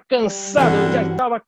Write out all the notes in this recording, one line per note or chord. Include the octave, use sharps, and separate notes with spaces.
G3
G2 D3 E3 G3 C4 C#4 F#4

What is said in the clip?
cansado, ya estaba